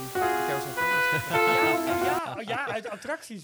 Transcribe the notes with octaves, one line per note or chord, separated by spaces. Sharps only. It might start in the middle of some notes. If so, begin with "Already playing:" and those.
Already playing: G4
F#4
F4 G#4
B4
F4 A4
E4
F4
F#4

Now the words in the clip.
The Carousel of Progress. Ja, oké. ja, ja, uit attracties.